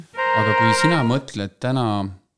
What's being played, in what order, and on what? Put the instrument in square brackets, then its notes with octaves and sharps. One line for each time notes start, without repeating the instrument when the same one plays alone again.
[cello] A#4 [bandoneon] C5 A#5